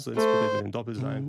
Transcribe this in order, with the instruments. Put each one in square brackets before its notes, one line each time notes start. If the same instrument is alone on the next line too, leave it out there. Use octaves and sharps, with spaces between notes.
[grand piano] A3 [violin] C5